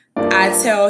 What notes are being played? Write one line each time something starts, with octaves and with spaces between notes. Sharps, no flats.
G2 F3 A#3 D4 D5